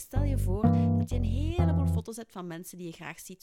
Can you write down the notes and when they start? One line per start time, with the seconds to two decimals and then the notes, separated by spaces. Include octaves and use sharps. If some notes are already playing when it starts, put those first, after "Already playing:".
0.16 G1
0.64 G2 E3 A#3
1.11 F1
1.58 F2 E3